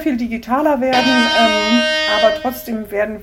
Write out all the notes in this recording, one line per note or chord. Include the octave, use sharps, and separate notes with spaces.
D#5 A#5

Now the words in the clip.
viel digitaler werden, ähm, aber trotzdem werden